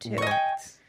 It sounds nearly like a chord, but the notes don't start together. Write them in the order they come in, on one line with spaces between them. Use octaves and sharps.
C#6 D#5 G#5 G5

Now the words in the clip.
too. right.